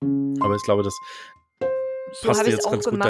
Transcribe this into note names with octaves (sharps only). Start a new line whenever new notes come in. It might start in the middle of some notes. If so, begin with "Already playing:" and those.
C#3
C6
C5
G#4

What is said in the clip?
Aber ich glaube, das so passt jetzt ganz gemacht.